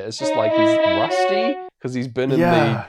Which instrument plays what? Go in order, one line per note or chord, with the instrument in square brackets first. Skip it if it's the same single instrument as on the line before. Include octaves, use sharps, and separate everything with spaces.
[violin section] D#4 [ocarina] C#5
[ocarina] E5
[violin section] E4 [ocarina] D#5
[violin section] E4
[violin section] F#4 [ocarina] C#5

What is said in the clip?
It's just like he's rusty because he's been in Yeah.